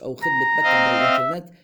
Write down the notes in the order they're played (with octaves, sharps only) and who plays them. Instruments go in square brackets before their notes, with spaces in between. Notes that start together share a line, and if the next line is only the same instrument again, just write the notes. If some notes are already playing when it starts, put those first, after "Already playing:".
[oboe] A#5
[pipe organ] C4 D#5 F5
[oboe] E5